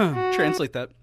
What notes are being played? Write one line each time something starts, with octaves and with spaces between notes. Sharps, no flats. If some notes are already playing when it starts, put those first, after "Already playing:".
F#4